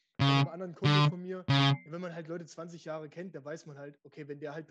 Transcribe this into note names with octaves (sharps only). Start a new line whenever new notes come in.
C#3
D3
C#3